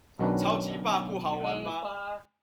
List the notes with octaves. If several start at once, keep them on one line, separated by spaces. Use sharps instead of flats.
B1 D#3 F#3 C#4 D4 B4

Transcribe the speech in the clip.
超超级霸不好玩吗吗？